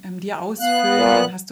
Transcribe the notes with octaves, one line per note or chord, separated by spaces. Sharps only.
B3 F5 F#6
A#2